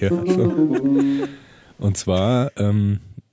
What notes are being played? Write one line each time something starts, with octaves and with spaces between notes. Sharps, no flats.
F3
F#3
F3
D#3
C3
C#3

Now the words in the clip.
ja, schon. Und zwar ähm,